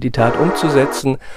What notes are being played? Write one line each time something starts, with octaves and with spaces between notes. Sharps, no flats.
B3 D4 E4 F#4 G#4 A#4